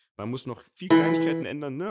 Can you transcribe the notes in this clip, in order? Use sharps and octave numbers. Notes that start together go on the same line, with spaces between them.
E3